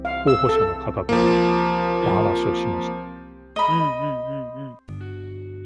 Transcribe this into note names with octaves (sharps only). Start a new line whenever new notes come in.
F5
E6
A4
F3 A#3
D#5 B5